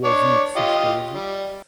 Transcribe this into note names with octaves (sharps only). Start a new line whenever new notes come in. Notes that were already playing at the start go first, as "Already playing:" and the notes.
D4 C#5 D6
F4 G4 D#5
G3